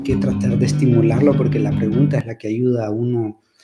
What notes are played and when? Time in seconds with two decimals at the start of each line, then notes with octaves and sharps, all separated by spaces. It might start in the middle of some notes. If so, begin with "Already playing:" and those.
Already playing: C#4
0.10 G2
0.30 G2
0.50 D3 C#4
0.62 C4
0.70 D3 B3
0.85 C4
0.91 D3
1.11 G2
1.31 D3 B3
1.45 B3
1.51 D3 C4
1.71 G2 B3
1.92 D3 B3